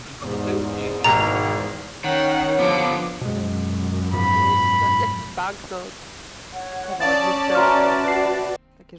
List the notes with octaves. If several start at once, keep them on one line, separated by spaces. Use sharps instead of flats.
E2 G#2
G#1 D#2 B2 A#5
D#3 C#4 C#5 F#5
D3 F3 B3 D6
F#2 B2 G#3
G#2 B2 F3 B5
C#5 F#5
C#4 D5 F5 A5 D#6 A6
F#4 B4 E5 A#5 C6 F6
C7